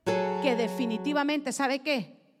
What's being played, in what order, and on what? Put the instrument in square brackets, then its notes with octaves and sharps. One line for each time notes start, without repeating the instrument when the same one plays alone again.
[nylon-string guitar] F#3 F#4 G#4 A4